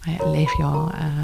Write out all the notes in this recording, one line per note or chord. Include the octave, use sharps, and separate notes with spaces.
C#4 F#4 A#4 C#5 A#5
B4 B5
A#4 A#5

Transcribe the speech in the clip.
legio